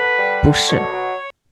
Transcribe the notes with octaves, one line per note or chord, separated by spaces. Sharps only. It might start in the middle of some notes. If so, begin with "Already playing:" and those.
Already playing: D3 B4
G3
D3
B2 C#5
F#3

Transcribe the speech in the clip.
不是。